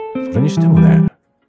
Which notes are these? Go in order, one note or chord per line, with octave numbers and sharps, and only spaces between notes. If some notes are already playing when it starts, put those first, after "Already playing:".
Already playing: A4
C4
G3
E3
G3